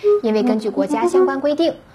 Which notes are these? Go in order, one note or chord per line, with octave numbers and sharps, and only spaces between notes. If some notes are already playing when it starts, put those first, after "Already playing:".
G#4
B3
C#4
D4
F4
F#4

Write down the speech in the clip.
因为根据国家相关规定，